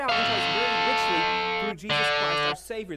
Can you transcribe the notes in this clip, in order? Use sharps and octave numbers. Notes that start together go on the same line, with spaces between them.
A4 F5
D3